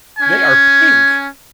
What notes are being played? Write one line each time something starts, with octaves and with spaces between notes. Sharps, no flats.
C#4 G#5